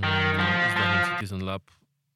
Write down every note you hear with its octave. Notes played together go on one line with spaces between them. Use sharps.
D#3
F3
F3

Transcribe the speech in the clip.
zdaniem Citizen Lab